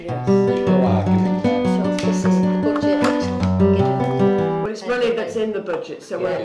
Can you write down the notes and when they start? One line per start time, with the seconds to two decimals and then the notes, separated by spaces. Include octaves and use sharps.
0.08 B2
0.27 G3
0.47 B3
0.67 F#3
0.86 G2
1.06 F#3
1.25 D4
1.44 B3
1.65 F#3
1.84 D4
2.03 F#3
2.24 F#3
2.43 D4
2.63 D4
2.82 D4
3.02 B3
3.22 F#2
3.40 F#2
3.60 G3
3.79 C3
4.00 B3
4.19 G3
4.38 E3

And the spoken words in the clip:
Yes. There's no arguing then. So this is the budget up till beginning of the. Well, it's money that's in the budget, so yes.